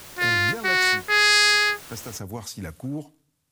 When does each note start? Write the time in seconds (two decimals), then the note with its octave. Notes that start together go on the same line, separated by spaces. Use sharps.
0.19 F4
0.64 F#4
1.09 G#4